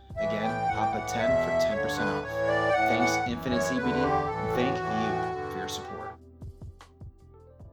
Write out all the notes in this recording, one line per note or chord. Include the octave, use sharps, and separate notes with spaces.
A2 E3 E5
G5
A2 E3 F#5
G5
F#5
E2 B2 E5
G2 D3 C#5
B4
A2 E3 C#5
D5
G5
A2 E3 F#5
F#5
F#2 E3
C#5
E2 D3 B4
G4
A2 E3 A4
F#4
A2 E3
G2 D3
A2 E3 G4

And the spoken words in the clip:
Again, HAPA10 for 10% off. Thanks, Infinite CBD, and thank you for your support.